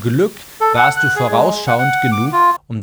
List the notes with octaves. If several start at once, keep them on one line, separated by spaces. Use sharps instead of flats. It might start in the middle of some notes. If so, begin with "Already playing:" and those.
A4
F#5
F#6
G#4
G#3
F#5
F#5
D6
F4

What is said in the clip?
Glück warst du vorausschauend genug, um